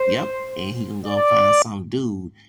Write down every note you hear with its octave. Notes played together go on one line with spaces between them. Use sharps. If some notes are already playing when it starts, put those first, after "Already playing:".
Already playing: C5
D5